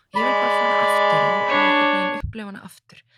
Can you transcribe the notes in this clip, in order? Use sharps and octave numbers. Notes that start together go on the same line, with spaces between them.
G#3 D5 B5
D4 C#5